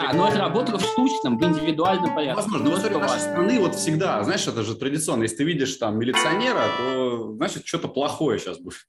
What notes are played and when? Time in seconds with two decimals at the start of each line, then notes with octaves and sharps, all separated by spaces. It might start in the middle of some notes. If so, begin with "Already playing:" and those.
0.13 D3
0.30 C#3
0.83 A4
1.42 D#4
1.85 D4
2.06 C#4
2.58 A2 G3 D4
6.14 A3 B3 F4 F#4 F#5 G5 B5
6.54 D5 E5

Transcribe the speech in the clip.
Да, но это работало в штучном, в индивидуальном порядке. Возможно, но в истории нашей страны вот всегда, знаешь, это же традиционно, если ты видишь там милиционера, то, значит, что-то плохое сейчас будет.